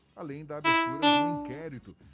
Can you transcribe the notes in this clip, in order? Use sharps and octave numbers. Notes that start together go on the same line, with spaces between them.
E4
D4